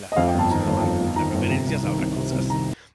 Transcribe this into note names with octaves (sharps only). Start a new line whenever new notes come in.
D#5
F2 F5
G5
G1 A5
D#3 A#5
G1
F2
G1
D#3 A#5
G1
C3
C2
D#3
C2
C3
C2
D#3 A#5